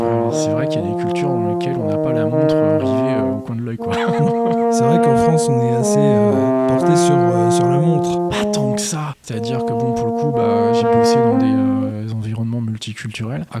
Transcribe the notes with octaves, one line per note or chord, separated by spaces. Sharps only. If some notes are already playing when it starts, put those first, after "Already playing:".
Already playing: A#2
D#3
F3
D#3
D#3
C3
A#3
A#3
G#3
C3
F3
F3
F3
G#3
A#3
A#3
A#3
C4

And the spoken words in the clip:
Alors, c'est vrai qu'il y a des cultures dans lesquelles on n'a pas la montre euh, rivée euh, au coin de l'œil, quoi. C'est vrai qu'en France, on est assez euh, porté sur, euh, sur la montre. pas tant que ça. C'est-à-dire que bon, pour le coup, bah, j'ai bossé dans des euh, environnements multiculturels, à